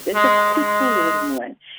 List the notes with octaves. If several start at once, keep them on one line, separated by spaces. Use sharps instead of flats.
G#3
G#3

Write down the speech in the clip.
Dit is 'n goedvoel hormoon